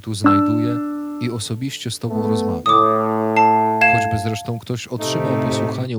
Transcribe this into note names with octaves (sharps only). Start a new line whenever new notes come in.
D4 E6
A3 B3
A2 D6 D#6
A5 C7
F5 G#6 E7
A2 C3 A3 D#4